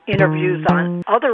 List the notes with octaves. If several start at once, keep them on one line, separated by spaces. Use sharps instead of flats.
C#3
D#3
F3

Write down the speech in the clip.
interviews on other